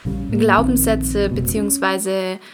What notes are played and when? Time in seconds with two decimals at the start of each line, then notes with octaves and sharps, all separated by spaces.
0.05 A#1 C#3 G3 C#4
0.29 A2 A#3
0.58 A#1 D#3 C4
1.31 F1 C#2 B2
1.56 C#4